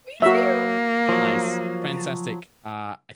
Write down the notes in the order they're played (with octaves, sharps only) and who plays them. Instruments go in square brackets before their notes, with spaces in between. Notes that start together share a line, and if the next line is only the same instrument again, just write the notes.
[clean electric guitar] F#3 [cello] A#3 [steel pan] F#4 E5
[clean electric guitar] F3 F#3